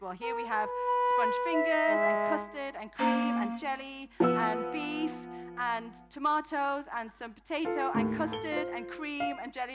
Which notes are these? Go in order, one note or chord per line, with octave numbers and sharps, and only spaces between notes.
A#4
B4
B5
E5
G#3
A#3 C#4 C5 A#5
F3 B3 E6
F4 A4
D#2 A2
A4 G7
F4 C5
F5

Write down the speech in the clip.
well, here we have sponge fingers and custard and cream and jelly and beef and tomatoes and some potato and custard and cream and jelly.